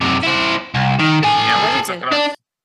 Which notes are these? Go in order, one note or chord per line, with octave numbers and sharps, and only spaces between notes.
F#2 C3
E4 C5
C2
D#3
A4 G#5
D4 D5